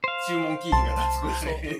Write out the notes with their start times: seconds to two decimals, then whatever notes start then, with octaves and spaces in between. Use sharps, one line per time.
0.04 C5 F5
0.72 C2 A5 C6